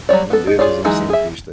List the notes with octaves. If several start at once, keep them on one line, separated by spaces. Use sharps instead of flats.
F#3 G3 C#5 D5
B3 A4
D#4
F4 G#4 C#5 D5
E3 F#3 G#3 D#4 G#4
G#4 E5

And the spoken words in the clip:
Um deles um cientista